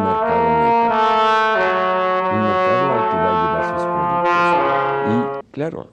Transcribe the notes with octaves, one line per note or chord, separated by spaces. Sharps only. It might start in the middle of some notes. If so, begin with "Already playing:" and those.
Already playing: A3
A#3
A3
F#3
F#3
A3
F3
F3
C#3